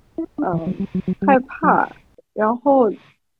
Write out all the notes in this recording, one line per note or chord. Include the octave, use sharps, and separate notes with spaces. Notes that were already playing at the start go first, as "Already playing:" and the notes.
E4
D4
E3
F#3
G3
F#3
F#3
G3
F#3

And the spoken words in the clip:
嗯害怕，然后